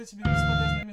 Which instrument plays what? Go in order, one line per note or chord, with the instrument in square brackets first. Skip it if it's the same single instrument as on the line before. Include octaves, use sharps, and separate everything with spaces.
[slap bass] D2 G#2 E3 [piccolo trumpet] F5